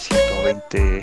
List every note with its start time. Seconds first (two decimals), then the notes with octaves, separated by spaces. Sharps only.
0.13 C#5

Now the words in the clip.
120